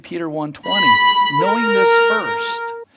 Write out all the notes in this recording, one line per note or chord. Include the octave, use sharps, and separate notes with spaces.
B5
A#4